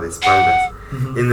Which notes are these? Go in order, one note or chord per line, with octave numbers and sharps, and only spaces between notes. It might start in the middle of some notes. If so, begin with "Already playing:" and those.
F#5